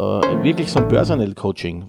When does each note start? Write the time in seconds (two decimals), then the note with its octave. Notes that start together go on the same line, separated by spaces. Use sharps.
0.23 D#3 F3 A3 C#4 C5
0.77 G#1 A2 D3 A3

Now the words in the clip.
wirklich so ein Personal-Coaching